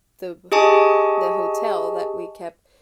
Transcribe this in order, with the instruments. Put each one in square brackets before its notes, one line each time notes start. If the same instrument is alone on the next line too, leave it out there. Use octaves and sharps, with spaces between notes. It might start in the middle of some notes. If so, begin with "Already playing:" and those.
[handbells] G4 G#4 D#5 G#5 A5 C#6